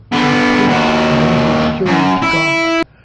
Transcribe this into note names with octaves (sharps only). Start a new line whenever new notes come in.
D3 B3
D#2 F#4
F#2
E4